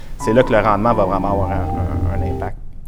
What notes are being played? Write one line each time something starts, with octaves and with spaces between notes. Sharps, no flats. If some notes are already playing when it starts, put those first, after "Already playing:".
C#3 A5 B5
F#3 A#5 C6
F#3 A#5 C6
F3 A5 B5
A#5
C#3 G5 A5
F1 G5 A5
D#3 F5 G5
F1
F1
C2